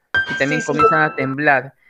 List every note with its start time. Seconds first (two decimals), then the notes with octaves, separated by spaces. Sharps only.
0.14 G6
0.79 E6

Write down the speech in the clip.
y también sí, comienzan sí. a temblar.